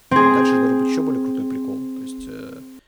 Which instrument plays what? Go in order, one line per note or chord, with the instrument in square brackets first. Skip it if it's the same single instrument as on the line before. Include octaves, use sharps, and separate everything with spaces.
[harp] C4 G#4